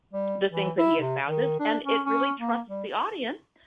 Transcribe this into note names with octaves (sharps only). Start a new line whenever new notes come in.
G3
E3
E4
C3
D#3
D4
C#4
C#4
A#3
G3